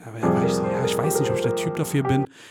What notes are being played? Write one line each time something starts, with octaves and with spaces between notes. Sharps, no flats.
F2 C3 G3 G#4
A#4
C5
G#4
A#4
G4
A#4
C5
A#4
G4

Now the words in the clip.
da war ich so, ja, ich weiß nicht, ob ich der Typ dafür bin.